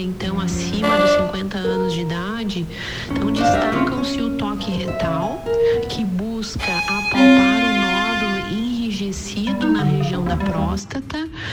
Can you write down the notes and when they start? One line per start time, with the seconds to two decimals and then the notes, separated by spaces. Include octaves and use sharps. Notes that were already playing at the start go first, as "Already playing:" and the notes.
0.16 F#2 F3
0.83 D4
1.65 A#4
3.09 A1 C#4
3.36 D4 C5 F5
3.53 G3 A#4 E5 F5
3.72 G#1 C#3 C4 C#4 F4
3.97 C#4
4.58 G2
4.72 C5
4.88 E5
5.03 C#3
5.22 G#5
5.46 A#4
5.73 B3
6.59 G#5
7.15 C4 F4 C#5
9.47 G3
9.62 D#4
9.79 D3
10.00 C#3
10.13 A#1
10.26 D#2
10.40 G3
10.58 D#2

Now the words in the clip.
então, acima dos 50 anos de idade, então, destacam-se o toque retal, que busca apalpar o nódulo enrijecido na região da próstata,